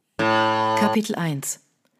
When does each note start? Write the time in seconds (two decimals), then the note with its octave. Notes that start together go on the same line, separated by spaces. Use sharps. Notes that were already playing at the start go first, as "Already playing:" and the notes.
0.19 A2